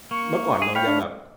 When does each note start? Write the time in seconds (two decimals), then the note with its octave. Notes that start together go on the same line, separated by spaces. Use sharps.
0.11 A#3 C#6
0.62 G#4
0.75 C#5 F5 G5 B5
0.87 D4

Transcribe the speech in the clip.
เมื่อก่อนเรายังแบบ